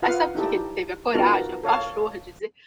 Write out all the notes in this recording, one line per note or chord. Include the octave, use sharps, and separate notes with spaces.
F4 B4 F5 F#5
D#4 E4 G4 A4
B3 D#4 F4 F#4 A4 A#4
A4 C#5 F5 A5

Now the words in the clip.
Aí sabe o que ele teve a coragem, a pachorra de dizer?